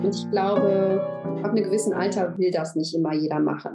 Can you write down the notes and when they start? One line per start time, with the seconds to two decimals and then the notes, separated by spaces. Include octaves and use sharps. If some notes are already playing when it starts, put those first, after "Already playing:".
Already playing: A#2 F3
0.56 C3 E3 G3 C#5
0.90 D5
1.24 C#3 E3 G3
1.93 B2 F#3